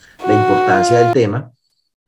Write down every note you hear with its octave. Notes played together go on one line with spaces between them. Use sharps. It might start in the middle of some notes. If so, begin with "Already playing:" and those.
F#4
F4